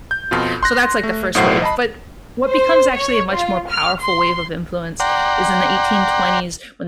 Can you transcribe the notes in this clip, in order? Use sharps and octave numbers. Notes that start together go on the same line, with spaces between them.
G6
F2 B2 F4
C6 F#6 A#6
A3
B1 A2 F#3 C5 F#5 C7
D#5 A5 B5
C5
C#5
F4
F6
C6
D5 F#5 G5 A#5 C6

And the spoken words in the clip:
So that's like the first wave. But what becomes actually a much more powerful wave of influence is in the 1820s when